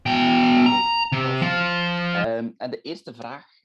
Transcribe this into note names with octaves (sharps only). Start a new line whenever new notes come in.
B2 G5
A#5
C3
F3